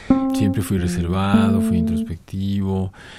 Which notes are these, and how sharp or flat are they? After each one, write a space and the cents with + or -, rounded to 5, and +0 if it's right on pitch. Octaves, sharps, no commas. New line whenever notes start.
C4 +25
F3 +15
A3 +25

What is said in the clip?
siempre fui reservado, fui introspectivo.